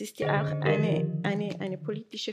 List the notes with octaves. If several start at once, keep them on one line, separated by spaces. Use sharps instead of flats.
D3 G#4 C5 D#5
C#3
D3
D#3 G4 A#4 D#5
F3
F3